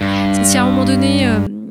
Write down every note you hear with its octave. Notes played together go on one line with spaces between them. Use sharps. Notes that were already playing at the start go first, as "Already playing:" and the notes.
G2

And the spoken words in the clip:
Parce que si à un moment donné, euh,